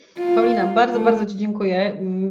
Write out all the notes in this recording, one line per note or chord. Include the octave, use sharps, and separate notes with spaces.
F4
A3